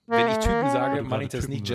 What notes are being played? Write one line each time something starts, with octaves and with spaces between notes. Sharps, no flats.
A#3
A3
A#3
C#4
C#4